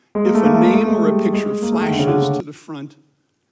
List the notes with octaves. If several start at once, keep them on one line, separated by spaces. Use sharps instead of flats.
G#3
A#3
A3
A#3
A3
G#3
A3
G#3
G3
G#3
A#3
A3
D#3
D3
C#3
D3
C#3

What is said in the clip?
If a name or a picture flashes to the front,